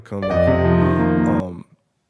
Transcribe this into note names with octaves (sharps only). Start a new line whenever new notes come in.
D5
F2 D#5
C3
F3
D#3
A#3
A#3